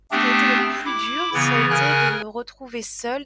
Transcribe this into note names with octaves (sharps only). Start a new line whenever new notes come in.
A3 B3 C4 D4 G4
E4 D6
C#3 E3 B3
C#3 A#4 G#5 F#6